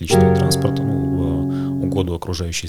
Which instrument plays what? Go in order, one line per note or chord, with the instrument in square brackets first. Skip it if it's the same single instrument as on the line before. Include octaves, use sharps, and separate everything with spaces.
[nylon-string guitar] F#2 C#3 F#4 G4 A#4